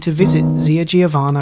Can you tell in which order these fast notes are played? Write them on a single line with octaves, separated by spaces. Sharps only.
D#3 D#4 B3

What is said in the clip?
to visit Zia Giovanna